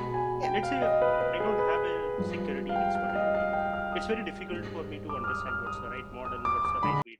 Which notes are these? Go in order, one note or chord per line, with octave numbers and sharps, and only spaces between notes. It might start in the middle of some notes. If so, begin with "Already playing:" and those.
Already playing: B2 G#3 B5
G#5
G5
F5
D#5
B4
B4
G#4
B4
G2 F3 G#3
F5
G5
F5
F5
D#5
F5
G5
F6
D#6
G#2 G3
D6
F6
D#6
F6
D#6
D#6
D6
D6
D3 G#3 B5